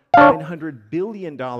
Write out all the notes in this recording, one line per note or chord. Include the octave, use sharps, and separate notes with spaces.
D4 C#5 F5